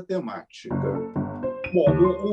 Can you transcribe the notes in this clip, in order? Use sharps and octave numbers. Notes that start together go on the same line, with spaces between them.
F#1
A4
G1
C5
D#7
D#2
C6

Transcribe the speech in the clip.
temática. Bom, o,